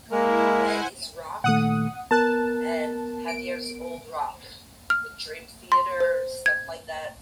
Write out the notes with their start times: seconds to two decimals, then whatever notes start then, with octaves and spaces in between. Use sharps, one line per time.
0.11 G#3 A#3 E4 A#4
0.55 C5 F#5 G#5
1.44 A#2 D#3 A3 F#5 D#6
2.11 B3 A#4 A5 F#6
3.28 D7
4.90 F6
5.72 C6
6.00 C5
6.46 G#6